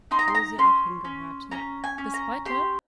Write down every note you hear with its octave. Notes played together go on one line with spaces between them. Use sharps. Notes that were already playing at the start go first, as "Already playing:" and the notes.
D#4 C6
A#5
C6
A#5
C#4 C6
C#4
C#4 A#5
G#5
C#4
A#5
G4 C6